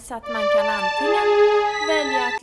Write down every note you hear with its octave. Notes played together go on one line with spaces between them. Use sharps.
D5
A5
G#4
B6
A5